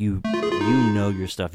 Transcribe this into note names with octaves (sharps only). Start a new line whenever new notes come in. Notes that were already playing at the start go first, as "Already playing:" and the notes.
A3
F4
G#4
F4
D#4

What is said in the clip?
You you know your stuff.